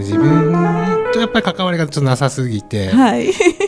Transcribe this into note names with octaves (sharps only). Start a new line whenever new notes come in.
E4
D4
A4
F4
G#4
A4
B4